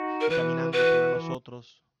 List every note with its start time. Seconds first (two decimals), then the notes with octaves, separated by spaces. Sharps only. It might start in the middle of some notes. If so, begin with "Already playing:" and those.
Already playing: D#4 F#4
0.21 A#4
0.30 E3 B4
0.72 F#4 B4
1.16 E3